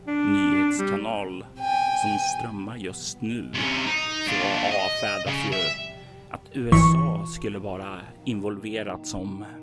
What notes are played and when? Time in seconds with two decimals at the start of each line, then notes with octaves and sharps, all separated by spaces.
0.07 D4
0.79 G3
1.59 G5 G#5
3.54 C3 C#4
3.86 D#4
4.27 D4 F4
4.72 D#5
5.26 C#3
5.52 E5
6.72 G#1 E3 C#6